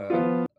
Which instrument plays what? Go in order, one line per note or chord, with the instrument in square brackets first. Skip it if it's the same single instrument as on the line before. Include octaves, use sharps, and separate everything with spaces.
[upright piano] F3 B3 F4